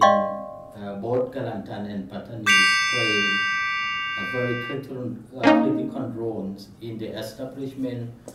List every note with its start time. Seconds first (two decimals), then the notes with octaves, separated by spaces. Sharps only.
0.01 D5 D#5 F5 G5 C6 C#6
2.46 D6 G6 B6 C#7 D7 F7
5.43 A#3 C#4 D#4